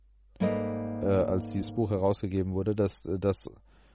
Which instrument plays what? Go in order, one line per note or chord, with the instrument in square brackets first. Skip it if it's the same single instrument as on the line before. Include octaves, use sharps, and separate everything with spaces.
[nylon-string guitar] G#2 G3 A#3 A4 B4 D#5